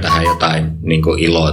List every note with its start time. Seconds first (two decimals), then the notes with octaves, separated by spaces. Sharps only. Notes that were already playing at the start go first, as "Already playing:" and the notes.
0.09 C#6
0.25 B5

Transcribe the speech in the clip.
tähän jotain niin kuin iloa.